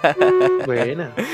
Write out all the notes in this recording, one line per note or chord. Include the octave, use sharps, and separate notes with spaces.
F#4